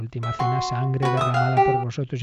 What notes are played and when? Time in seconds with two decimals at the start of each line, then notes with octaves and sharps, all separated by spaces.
0.23 E5
0.39 F#4 C6
1.02 F#4 B4
1.17 E5 A#5 D#6
1.34 F5 F#5
1.57 G4